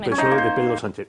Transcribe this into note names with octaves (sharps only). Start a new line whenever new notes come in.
C#4
D#4
C5
A#3
C5